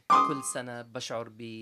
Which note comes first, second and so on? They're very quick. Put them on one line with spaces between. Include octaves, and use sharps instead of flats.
D6 C6 D#6